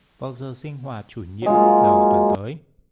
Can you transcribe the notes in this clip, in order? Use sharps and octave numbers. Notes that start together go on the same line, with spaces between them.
F#3 G#3 A#3 F4